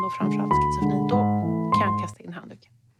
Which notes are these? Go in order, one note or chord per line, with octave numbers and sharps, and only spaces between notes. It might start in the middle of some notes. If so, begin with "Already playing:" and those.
Already playing: C6
D3 G#3
D2 B5
D3 G#3
G#2
E3 A3
G#2 C6
C6